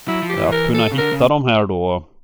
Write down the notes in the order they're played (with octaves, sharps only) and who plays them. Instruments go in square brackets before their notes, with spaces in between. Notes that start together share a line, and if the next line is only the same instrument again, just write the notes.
[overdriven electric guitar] F#3 [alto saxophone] E4
[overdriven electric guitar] F3
[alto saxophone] G4
[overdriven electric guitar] E3
[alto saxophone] A#4
A4
[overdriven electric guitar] C#3
[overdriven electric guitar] D3 [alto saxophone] A#4
[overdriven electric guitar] C#3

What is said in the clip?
Eh, att kunna hitta de här då